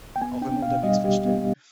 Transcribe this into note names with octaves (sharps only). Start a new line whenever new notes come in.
G5
B3 G#5
D4 G5
B2 F5
G3 D#5
G3 G4
B3